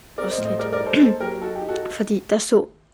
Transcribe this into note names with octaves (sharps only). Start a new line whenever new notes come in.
C4 A#4 D5
C5 D#5
A2
C5 D#5
G3 A#4 D5
A#4 D5
D#4
A4 C5
A#3 A4 C5
F#3 G4 A#4
D#4 F#4 A4
G4
D#4
F#4 A4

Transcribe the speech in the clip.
også lidt. Fordi der så,